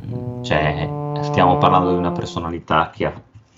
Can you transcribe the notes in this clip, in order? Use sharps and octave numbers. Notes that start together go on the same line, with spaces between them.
B2
D3
F3